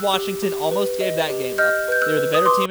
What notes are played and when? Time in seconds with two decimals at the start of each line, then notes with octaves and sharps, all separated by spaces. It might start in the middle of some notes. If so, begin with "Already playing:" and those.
Already playing: E6 F#6
0.14 G4
0.43 G4
0.71 B4
1.01 D#5
1.30 G4
1.58 D#5 F6 G6
1.88 B4 G6
2.02 E6 F#6
2.17 B4
2.34 D#6
2.45 B4 C6 D6